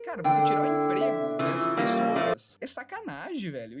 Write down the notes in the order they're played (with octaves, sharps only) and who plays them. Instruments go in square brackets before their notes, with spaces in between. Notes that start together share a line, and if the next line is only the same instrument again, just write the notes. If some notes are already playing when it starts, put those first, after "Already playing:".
Already playing: [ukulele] A#4
[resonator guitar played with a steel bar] D3 [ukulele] G5
[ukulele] E4
E5
[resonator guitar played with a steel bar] C#3 E3 [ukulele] F4
[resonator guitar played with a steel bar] G3 A#3 [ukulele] C#4
[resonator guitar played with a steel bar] F3 A3 [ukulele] C#4